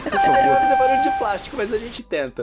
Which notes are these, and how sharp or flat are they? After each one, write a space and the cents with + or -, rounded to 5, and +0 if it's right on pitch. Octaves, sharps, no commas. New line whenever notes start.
G5 +0